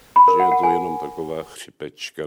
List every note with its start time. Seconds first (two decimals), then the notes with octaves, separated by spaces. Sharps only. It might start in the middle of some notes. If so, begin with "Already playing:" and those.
0.16 B5
0.28 A#4
0.40 F#5
0.51 F#5
0.63 G#5